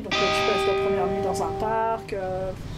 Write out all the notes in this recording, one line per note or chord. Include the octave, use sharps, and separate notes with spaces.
G4 D#5